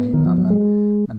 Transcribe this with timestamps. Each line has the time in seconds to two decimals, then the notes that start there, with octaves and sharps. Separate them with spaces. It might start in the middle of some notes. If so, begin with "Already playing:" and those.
Already playing: B3
0.14 D#3
0.26 F3
0.38 F#3
0.50 G#3